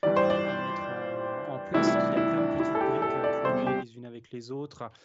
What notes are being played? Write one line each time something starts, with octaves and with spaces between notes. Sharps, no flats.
G2 E3 G3 D5
C5
D5
D2 C3 E3 G3 E4
E4
D4
E4
D4
E4
A4
G4
A4
D5
E2 C3 G3 C5
G4